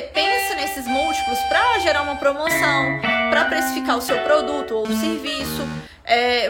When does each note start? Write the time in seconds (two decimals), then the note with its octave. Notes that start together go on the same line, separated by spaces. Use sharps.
0.15 G4
0.86 G5
2.47 C#3 E4
3.04 A#3 E5 F#5 D6
3.37 C4 G5 F#6 G6
4.09 F#4 A4 E5
4.85 A3
5.26 D#5
5.40 D#2